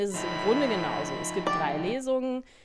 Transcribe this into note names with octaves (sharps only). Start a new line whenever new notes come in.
A2 F3 D#4 B5
D3 G4 D5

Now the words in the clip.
ist es im Grunde genauso. Es gibt drei Lesungen.